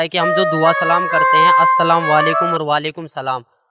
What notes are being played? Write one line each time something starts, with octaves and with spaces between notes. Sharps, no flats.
D#5
C#5
C5
C#5
D5
E5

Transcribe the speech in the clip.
है कि हम जो दुआ सलाम करते हैं, अस्सलाम वालेकुम और वालेकुम सलाम।